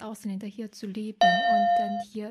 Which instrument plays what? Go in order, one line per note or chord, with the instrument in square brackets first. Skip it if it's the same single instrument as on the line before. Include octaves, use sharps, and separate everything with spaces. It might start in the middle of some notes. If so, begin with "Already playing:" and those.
[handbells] F5